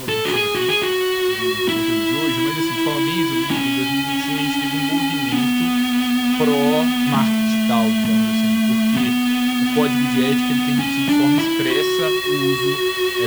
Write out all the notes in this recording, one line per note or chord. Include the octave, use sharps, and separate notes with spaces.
A4
F#4
G#4
F#4
G#4
F#4
E4
C#4
B3
A3
A3
B3
C#4
D4
E4
F#4